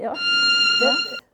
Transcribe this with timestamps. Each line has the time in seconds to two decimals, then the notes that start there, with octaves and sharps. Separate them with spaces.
0.18 F6